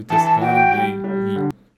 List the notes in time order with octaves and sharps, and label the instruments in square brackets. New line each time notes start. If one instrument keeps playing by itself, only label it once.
[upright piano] E3 [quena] A5
[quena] A5
[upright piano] F#4 [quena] G5
[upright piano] G3
G3
D3